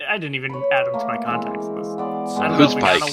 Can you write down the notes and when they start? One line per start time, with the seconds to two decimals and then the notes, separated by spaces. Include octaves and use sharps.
0.50 B4 C#5
0.94 A3 A#3
1.26 E3 G#3 C4
1.98 B3 D5 C6
2.36 G#3 B3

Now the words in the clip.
I didn't even add him to my contacts list. So, I don't know Who's if we got Pike?